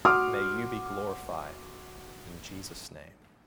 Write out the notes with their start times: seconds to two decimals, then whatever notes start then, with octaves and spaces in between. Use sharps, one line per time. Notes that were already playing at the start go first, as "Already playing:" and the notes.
0.05 F#4 F#5 C6 D6 D#6 F6